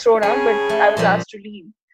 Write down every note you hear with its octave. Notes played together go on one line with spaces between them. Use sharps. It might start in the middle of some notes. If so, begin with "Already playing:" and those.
G2 C#3 C#4 G#4
A3
A#2 F3 G3